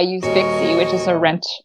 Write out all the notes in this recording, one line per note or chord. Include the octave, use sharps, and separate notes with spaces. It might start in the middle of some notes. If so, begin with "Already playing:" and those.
D#1 G3 F#4 A#4 C#5 D#5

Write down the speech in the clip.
use Bixi, which is a rent